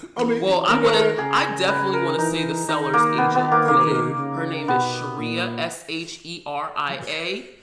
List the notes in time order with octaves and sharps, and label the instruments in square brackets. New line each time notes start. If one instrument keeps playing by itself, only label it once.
[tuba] E3
[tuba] D#3 [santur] A#4
[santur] A#4
[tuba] C#3 [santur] G#4
[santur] B4
A#4
[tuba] E3 [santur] D#4
[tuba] D#3 [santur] D#4
[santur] A#3
B3
B3
A#3
A#3
[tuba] C#3
[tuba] B2 [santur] B3
[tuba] A#2